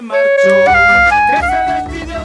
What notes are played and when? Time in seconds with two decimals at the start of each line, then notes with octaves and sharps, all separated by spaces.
0.13 C#5
0.37 C#5
0.67 F#5
0.74 F5
1.11 G#5
1.42 F5
1.49 F#5